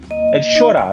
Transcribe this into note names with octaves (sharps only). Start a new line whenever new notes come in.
A#3 D#5
D#4 D#5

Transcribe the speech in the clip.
É de chorar.